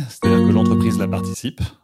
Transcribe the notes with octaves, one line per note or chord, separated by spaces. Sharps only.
G2 F#3 A#3 F4 A#4 C#6